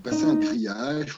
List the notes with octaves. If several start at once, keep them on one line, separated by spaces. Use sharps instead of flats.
D#4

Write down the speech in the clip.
passez un grillage,